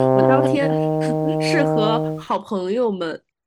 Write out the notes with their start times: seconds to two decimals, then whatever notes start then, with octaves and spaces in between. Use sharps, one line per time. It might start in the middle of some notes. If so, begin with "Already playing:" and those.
Already playing: C3
0.62 D#3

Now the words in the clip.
我当天是和好朋友们，